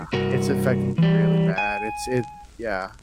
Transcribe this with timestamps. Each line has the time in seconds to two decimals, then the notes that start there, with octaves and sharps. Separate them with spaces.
0.13 C2 G2 F#4 A#4
0.98 E3 G3
1.58 G#5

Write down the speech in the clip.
her. It's affecting you really bad. It's it. Yeah.